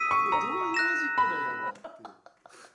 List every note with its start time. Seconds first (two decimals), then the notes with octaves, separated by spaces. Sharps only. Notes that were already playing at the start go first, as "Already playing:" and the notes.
Already playing: D#6 E6 B6 D#7
0.11 C#6
0.32 A#5
0.74 F#6 A#6 E7
1.18 B5